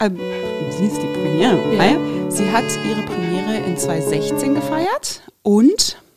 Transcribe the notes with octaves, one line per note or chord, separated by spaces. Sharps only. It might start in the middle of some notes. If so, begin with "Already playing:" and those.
F#3 B4
A3
D3
D4 B4
F#3
A3
D3
D4
F#3
A3 G#4
D3
D4
G#3 F#4
D4
C#3
C#3 C#5
G#3
D4
C#3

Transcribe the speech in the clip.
Äh, sie ist die Premiere Ja. Sie hat ihre Premiere in 2016 gefeiert und,